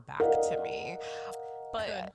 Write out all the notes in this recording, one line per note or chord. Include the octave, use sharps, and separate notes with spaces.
A#4 D5 D#5 F5 F#5